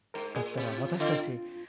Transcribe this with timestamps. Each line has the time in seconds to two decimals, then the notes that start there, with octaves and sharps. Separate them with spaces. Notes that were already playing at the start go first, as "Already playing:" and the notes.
0.14 G#2 A#4
0.36 A#2 G#4
0.57 C3
0.78 F4
1.00 D3 F4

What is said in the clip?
だったら私たち